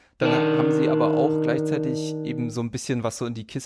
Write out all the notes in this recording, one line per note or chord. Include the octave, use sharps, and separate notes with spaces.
D#3 D4